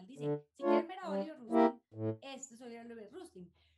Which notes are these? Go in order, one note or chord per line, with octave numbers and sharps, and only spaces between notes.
D3
A3 D4 F4 C#5
G3
A#3 E4 G4 A#4
A2